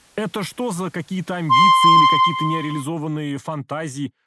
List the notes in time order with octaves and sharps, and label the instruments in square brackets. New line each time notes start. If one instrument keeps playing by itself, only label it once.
[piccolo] C6